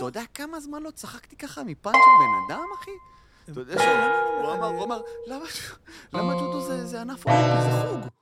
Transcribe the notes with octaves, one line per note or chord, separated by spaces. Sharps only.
C6
A#4 B4 G#5
F3
B2 D3 C4 D#4 E5 F5 A5